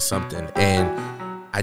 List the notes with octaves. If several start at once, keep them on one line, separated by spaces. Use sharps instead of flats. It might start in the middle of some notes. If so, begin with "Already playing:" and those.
Already playing: C#5
B2
G3
A2 G4
E3 G3 F#4
B2
F#3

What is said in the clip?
something, and I